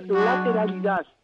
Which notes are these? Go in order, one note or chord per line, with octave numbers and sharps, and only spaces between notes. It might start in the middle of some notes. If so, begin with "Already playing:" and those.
Already playing: F#3
G#3 D4 F#4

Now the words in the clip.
lateralidad,